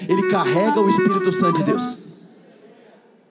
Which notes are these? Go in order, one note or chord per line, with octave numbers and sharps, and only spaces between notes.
E4
F#4
G4
F#4
E4
D4
E4
E4
F#4
G4
F#4
F#4
G4
E4
G3
A3
B3